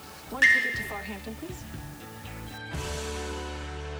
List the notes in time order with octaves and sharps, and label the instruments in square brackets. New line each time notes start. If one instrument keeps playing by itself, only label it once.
[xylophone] A6 A#6 C7